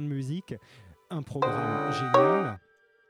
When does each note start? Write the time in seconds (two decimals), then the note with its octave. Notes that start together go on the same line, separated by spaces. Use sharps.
1.42 C#2 D3 C5 D#5 F#5 G5
2.14 C#4 D#4 G4 C#5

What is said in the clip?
de musique. Un programme génial.